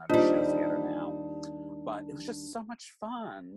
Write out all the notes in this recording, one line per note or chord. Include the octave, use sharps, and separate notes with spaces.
D#2 G3 D4 F4 C5 D#5